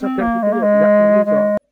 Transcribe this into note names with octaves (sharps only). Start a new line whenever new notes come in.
C4
A#3
G#3
A#3
G#3
G#3